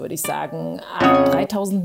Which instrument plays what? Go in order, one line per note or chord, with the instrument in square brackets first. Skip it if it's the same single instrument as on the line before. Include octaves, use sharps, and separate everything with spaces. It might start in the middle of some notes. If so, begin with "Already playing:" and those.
[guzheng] D5
[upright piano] F2 F#5 D#6 [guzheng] C#3 C#5
[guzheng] G#5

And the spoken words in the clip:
würde ich sagen. 3000